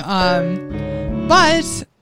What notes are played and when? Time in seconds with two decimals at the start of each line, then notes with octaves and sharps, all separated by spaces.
0.21 C#3 D4 F#4 C#5
0.70 C#2 G#2 D3 D#4
1.08 F#3 A3 B3 E4 F#4